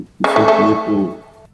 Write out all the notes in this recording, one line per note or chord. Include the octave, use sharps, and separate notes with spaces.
C#3
A3
A3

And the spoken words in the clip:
me sinto muito